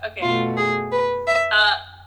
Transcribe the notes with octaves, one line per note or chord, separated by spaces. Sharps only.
B2 A3 F4
G#4
B4
E5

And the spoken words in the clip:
Okay. Uh,